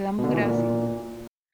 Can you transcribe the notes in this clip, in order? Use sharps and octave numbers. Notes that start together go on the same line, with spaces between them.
B2
D3
B2
E3
A#2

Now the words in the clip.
damos gracias